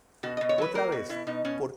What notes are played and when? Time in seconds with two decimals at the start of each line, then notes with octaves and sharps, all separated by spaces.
0.23 B2 F#4
0.37 D#5
0.41 B2
0.49 C#5
0.58 F#3 B4
0.75 A#3 A#4
0.92 B2 F#4
1.09 B2 E4
1.27 B2 D#4
1.45 B2 C#4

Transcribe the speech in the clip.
Otra vez, ¿por